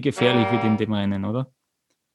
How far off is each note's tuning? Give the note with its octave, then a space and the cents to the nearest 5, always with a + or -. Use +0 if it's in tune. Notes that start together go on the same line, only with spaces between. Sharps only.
G3 -25 A#3 +10